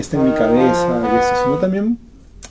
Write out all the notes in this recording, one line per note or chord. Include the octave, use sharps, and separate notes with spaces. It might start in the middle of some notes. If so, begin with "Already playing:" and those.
D#3
F3
B3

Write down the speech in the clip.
está en mi cabeza y esto, sino también